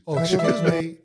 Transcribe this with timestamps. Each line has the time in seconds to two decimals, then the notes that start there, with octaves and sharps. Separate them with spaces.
0.16 E3 E5
0.29 F#3
0.39 E3 E5
0.44 D5
0.58 E3